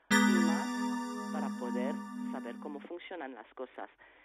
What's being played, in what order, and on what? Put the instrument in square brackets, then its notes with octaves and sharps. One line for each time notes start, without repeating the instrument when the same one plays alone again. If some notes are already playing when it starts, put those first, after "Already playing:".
[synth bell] G#3 B3 A#5 D6 A6